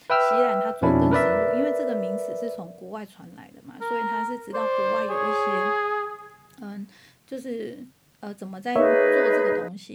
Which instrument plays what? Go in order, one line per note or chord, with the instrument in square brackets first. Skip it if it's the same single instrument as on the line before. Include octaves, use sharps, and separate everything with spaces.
[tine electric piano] B4 E5 G5 E6 F6
F2 B2 C#4 D4 E4
A#4 B4 D5 E5
[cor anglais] A#4
[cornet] C5 [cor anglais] D5
[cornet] G#4 [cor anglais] C#5
[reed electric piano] A#3 C#5 E5 [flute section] D#4 G#4 B4